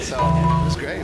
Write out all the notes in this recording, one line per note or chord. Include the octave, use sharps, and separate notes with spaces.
D#2 C#3 E3 B5
B5
C#6